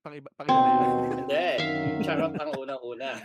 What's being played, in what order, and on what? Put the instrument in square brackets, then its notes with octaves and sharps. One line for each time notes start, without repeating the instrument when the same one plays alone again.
[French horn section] D#2 B2 [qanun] C4
[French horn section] F#2 D#3 [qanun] E5 F5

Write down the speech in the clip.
Pang, iba, pang ilan na yan? Hindi, yung Charot ang unang-una.